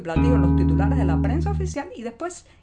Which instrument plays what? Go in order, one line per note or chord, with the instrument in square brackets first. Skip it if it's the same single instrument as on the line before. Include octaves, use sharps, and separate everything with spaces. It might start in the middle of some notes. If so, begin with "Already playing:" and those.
[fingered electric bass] D#2 [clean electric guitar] C#3